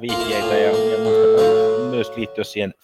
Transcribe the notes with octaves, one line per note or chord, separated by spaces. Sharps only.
A#3 F4
E4
F4
A2
A#3
A2
F#3 F4